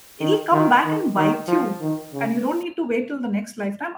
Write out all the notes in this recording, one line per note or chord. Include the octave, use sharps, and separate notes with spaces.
D#3
D#3
D#3
D#3
F3
D#3
C#3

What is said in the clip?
it'll come back and bite you. And you don't need to wait till the next lifetime.